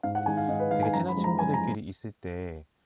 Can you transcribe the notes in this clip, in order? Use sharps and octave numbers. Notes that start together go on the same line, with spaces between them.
G#2 F5
F#5
D#3 G#3 G#5
F5
G#2 D#5
B4
D#3 G#3 F5
G#5
F#2 A#5
B5
F3 G#3
A#5
F#2 G#5
A#5